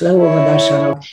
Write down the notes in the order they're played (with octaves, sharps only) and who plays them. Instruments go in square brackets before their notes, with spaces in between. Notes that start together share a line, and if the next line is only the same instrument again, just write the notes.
[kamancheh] E4 C#5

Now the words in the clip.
leolvadásának